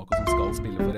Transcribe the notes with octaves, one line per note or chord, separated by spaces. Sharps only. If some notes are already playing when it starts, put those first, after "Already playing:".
A#1 F2 E5
C2 F2 F4 C6
G#1 A#2
G2
D#1 G3